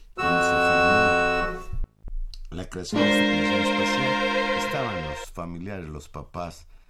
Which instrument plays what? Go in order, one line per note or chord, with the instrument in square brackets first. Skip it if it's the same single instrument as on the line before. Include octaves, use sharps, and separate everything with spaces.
[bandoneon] F2 F#4 E6
[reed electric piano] G#3 D4 [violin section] F4 A#4 C5